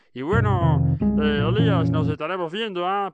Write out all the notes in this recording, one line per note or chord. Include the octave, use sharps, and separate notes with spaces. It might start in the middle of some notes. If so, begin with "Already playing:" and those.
C2 G2 B2
F2 C3 D#3
G1 C2 G#3
B1 A#2
F1 A#2 E3 C#4